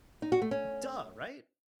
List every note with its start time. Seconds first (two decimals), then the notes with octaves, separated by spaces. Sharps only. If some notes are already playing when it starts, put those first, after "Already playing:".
0.22 D#4
0.32 F#4
0.42 A3
0.51 C#4